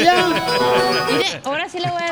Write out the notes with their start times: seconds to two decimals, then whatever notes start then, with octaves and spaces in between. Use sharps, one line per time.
0.16 E4
0.35 F#5
0.48 B4
0.60 B2
0.78 F#4
0.92 D#6
1.07 A#4